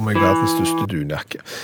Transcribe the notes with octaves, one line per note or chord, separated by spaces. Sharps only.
E3